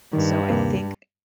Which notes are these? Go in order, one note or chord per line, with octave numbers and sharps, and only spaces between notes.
G2 D#3
D#2 C3 A#3